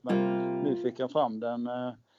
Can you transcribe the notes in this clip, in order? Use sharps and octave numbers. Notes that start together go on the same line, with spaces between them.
C3 G3 A#3 F4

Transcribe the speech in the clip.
Men nu fick han fram den. Eh,